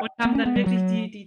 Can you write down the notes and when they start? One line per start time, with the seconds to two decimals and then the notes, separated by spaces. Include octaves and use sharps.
0.25 B3
0.35 C#4
0.46 B3
0.56 G3
0.66 F#3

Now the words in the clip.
und haben dann wirklich die, die,